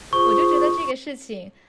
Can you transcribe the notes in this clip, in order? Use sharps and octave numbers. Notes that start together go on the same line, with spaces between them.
F4 G#4 C5 C#6